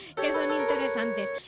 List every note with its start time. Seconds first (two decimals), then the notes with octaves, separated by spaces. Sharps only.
0.17 G4 A4 C#5
0.34 A4 B4
0.49 A4
0.59 A#4
0.68 A4 B4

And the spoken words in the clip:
que son interesantes.